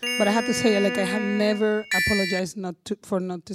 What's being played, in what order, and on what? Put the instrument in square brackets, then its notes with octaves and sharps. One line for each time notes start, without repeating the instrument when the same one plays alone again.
[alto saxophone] B3 [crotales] C#7 F7
[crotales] A6 B6 D7